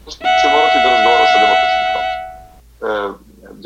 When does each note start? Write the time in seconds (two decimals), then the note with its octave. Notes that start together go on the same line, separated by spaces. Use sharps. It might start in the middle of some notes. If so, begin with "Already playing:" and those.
0.24 E5 F#5